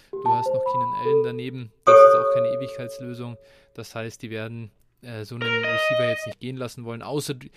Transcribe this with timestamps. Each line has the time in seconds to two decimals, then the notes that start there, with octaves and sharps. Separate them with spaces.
0.13 G4
0.26 A5
0.46 C5
0.66 B5
1.05 A4
1.87 G4 A4 C5 C#5 C#6 D#6
5.42 A#4
5.64 D#5